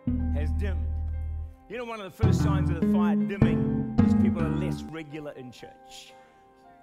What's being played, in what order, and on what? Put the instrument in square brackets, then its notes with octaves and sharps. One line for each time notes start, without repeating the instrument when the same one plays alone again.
[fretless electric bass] D#1 B3
[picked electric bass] F#2 B2 E3 F#3
E1 E2 D3
G#3
G1 D2 C3 A3
F1 G2 G#3 A#3
D2